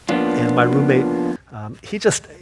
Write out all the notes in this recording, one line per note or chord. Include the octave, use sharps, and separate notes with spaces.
F3 A#3 B3 C#4 D4 F4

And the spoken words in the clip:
and my roommate, um, he just,